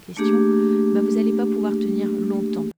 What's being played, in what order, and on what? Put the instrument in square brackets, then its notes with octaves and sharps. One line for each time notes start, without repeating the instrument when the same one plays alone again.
[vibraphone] A3 A#3 D4 G4 G#4